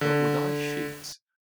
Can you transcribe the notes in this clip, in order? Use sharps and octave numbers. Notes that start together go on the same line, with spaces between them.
D3